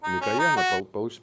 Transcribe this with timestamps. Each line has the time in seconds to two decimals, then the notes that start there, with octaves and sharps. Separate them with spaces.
0.03 D#4
0.21 C#4
0.39 D#4
0.57 F#4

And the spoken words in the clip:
Микояна, получится